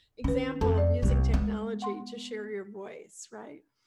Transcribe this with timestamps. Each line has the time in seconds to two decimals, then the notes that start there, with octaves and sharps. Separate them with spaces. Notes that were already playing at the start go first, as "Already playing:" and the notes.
0.24 D#3 C#4 B4
0.61 F2 A4 A5
0.78 D5
1.02 C2 G3
1.34 G#3 B3
1.82 F#5 C6